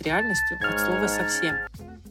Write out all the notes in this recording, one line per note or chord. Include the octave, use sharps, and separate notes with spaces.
A5
G#2 C#5 F6 G#6
A5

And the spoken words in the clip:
реальностью от слова совсем.